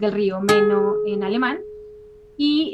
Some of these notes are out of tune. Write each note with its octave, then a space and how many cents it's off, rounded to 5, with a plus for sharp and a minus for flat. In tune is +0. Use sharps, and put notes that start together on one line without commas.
G#4 +30